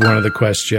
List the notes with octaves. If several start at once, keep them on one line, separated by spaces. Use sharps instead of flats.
E6 F6 G6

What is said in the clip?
one of the quests you